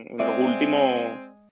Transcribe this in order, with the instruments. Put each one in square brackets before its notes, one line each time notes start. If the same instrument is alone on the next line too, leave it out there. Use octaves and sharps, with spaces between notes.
[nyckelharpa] G#3 G#5 [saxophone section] C4 [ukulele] D5 [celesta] E5